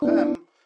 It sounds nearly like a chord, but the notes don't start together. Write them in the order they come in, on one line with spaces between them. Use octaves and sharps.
D4 B3 E4